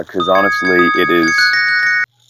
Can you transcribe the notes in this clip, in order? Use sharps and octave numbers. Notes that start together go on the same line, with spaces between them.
D#6
G#6 C#7
D#6
G#6 C#7
D#6
G#6 C#7
D#6
G#6 C#7
F#6
A#6 C#7
F#6
A#6 C#7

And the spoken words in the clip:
Because uh, honestly, it is